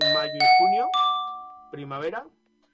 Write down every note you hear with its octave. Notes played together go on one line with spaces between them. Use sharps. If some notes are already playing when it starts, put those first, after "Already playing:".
D#5
F#5
D6